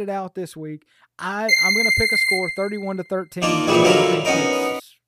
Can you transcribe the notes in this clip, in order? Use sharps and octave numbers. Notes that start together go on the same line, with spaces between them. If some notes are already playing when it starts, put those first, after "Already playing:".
C7
D#3 A#3 D4 F4
A#2 E3 F3 G3 G#3
D3 F#3 D4 E4 F4 A#4
B3 C#4 D#4 A#4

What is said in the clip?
it out this week. I I'm gonna pick a score 31 to 13 just because I think it's